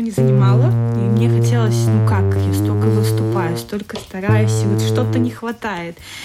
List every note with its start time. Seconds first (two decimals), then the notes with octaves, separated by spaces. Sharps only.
0.18 C3
0.42 B2
0.67 A#2
1.87 A2
2.11 G2
2.36 G2
2.59 G#2
2.83 A2
3.31 A#2
4.29 A2